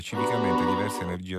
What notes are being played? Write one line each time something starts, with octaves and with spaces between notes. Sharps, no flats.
B3 D4 F#4 G4 A#5 B5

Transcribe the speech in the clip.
civicamente diverse energie